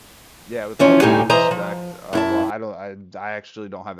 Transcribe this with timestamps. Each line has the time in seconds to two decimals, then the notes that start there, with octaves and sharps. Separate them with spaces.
0.79 E3 F3 C#4
1.01 D2 A2 G3 D#4 G4 G#5
1.30 E3 C5 D#5 E5 A#5
1.51 F3
2.13 F#2 E4 A5